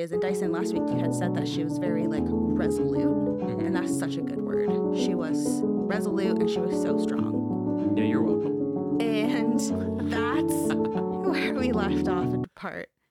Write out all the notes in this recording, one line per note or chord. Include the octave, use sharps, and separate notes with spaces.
G#4
F#3
E4
A3
D4
B2
B3
F#3
D3
D3
D4
A3
E4
E2
A3
D3
G#4
C#3
D4
G#3
B4
F#3
E4
C#4
C#3
C#3
B3
G#3
G#4
F#3
D4
B3
D4
D3
B3
G#3
F#3
F#3
E4
A3
G#4
F#3
D4
A3
D4
A2
B3
F#3
D4
G#2
A3
E3
G#4
D3
C#4
F#3
D3
D3
D4
A3
C#4
F#2
A3
D3
A4
E3
D4
A3
A4
F#3
F#4
C#4
A3
E2
F#3
D3
F#4
B2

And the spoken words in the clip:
is. And Dyson, last week you had said that she was very like resolute, mm-hmm. and that's such a good word. She was resolute and she was so strong. Yeah, you're welcome. And that's where we left off in part